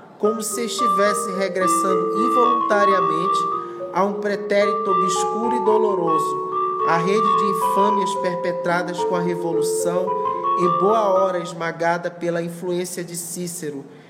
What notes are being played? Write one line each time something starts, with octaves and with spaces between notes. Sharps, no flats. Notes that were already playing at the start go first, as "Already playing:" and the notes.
D5 D#6
G4 D#6
D5 D6
A#4 D#6
C5
E4 D6
A4 D#6
E4 D6
D#6
D6
D5 C#6
C6
G4
C#6
D#6
G4 D6
A#4 D6
F4 D#6
C#5
G#4
G#4
A4 D6
F#4 D6
A4 G#5
F#4 A5
B5
F#4 A#5
C6
A4
C#6
F#4
F#4 D6
A4 C#6
A4
D6
C#6
A4 C6
C5 B5
C6
B5
A#5
G4 B5
C5
C5
D#4
A4 A#5
F4
A4
C5
G#4 B5
C6
F4
C#6
C5 D6
F4 D#6
C#5 D#6